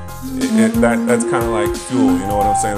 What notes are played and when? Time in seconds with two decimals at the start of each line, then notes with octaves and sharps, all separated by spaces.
0.22 C4
0.47 A3
0.67 A#3
1.20 F4
1.90 C4
2.19 G5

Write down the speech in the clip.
it, that that's kind of like fuel. You know what I'm saying?